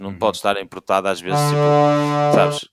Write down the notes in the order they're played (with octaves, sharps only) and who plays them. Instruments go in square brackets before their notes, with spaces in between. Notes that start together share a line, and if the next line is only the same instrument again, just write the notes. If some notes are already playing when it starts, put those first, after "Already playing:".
[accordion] D3